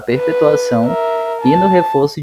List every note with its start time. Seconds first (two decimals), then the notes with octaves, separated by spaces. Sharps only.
0.15 B4
0.85 A#4 E5
1.42 A5